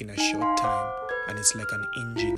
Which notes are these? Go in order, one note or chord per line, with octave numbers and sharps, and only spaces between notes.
D#4 G#5
F5 C6
C5 F#5 D6
B4 G#6
F6
E4 F4 B6